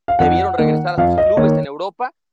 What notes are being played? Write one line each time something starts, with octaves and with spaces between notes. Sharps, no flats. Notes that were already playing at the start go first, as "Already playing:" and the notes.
F5
F2 F#5
D#3 A#3
F2 F5
D#5
D#3 A#3 C#5